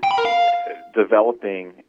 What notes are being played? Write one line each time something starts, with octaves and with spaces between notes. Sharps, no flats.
G5
B5
A#4
F5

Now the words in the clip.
developing